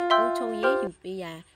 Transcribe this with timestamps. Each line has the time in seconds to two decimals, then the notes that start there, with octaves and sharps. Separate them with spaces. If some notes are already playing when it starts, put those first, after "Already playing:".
Already playing: F4
0.10 E5 G5 C6 E6 G6
0.63 G4 C5 G5 C6 F6